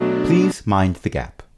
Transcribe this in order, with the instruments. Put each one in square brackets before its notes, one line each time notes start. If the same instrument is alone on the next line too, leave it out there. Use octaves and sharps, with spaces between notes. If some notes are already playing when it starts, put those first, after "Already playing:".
Already playing: [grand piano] B2 F#3 A3 [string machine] D4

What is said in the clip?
Please mind the gap.